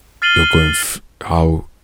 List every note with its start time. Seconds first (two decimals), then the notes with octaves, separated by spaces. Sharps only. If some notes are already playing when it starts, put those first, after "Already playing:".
0.22 F6 A6 C7 D#7 F#7 G7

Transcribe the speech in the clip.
you're going f- how